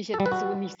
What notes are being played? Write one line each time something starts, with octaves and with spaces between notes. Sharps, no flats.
A4
G3
B4
F#4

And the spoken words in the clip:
ich jetzt so nicht